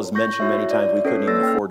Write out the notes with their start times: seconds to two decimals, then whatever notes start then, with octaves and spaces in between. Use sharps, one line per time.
0.15 C#6 G6 A#6
0.40 E4 F#4 C#5 E5
0.71 D5
1.05 C#4 A4 B4 C#5 C7
1.27 A#3 A4 E6 A6 A#6
1.43 G5 F6